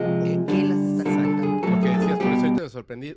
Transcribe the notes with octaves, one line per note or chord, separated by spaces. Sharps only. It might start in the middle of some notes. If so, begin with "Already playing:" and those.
Already playing: C3 F3 G#3 G#4
D3 G3
D3 G3 A4
A4
G#4
A2 F#3 A4
G#4
A4
G#4
B2 G3 G4